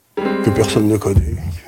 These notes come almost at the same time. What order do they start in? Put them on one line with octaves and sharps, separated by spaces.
G3 G#3 C4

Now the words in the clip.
que personne ne connaît,